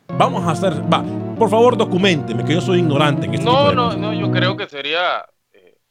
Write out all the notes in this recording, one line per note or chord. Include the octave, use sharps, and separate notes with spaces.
C3 F3 C#5
C5
A#4
A2 F3 F4
D#4
A2 F3 E4
D#4
D4
A2 F#3 D#4
E4
A2 F#3 D4
A#2 F#3
A#2 F#3 E4
F4
B2 F#3
B2 F#3
C#3 E3 E4
D#4
E4
C#3 E3
A#2 F3 D4
A#2 F3 D#4
B2 F#3
D#4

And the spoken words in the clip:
Vamos a hacer, va, por favor documenteme, que yo soy ignorante en este tipo No, de no, cosas. no, yo creo que sería